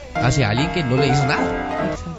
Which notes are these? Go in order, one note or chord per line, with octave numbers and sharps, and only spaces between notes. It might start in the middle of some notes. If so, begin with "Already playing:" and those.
D#3 F5
F#2
D3 F5
F#5
F5
F2
D#5
D#3 E5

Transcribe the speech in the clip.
hacia alguien que no le hizo nada. Exacto.